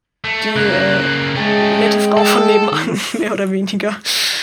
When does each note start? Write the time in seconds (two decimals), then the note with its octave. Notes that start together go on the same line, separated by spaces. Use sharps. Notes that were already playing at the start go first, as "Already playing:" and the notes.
0.24 A3
0.56 C#3 A#3 F#6
1.36 G#3 A3 C#4 G5
2.17 A4